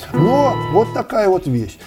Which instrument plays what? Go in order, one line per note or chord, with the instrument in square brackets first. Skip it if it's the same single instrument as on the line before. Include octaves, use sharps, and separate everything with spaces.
[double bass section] A#2 D#3 [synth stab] F3 B3 [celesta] F4 B4 [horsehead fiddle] A4 B5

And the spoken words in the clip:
но вот такая вот вещь.